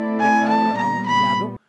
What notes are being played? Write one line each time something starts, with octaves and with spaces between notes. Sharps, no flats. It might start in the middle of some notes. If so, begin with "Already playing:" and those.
Already playing: A3 C4 E4 A4 D5
G#5
A5
A#2 G3 B3 A#5
B5